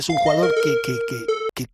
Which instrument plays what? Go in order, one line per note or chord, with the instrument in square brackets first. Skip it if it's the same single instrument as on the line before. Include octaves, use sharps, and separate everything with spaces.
[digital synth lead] F5
D#5
A#4
A4
A#4
A4